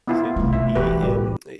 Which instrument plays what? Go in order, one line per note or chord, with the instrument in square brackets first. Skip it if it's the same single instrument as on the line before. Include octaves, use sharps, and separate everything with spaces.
[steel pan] B3 E4 F4
[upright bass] C2 A3
[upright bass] C3 [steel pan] E5
[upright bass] D3 E3 [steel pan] F#4 G4 B4
[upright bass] A2 [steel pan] G3